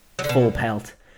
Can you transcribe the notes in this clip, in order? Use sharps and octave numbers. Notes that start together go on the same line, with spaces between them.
F#3
D3
B2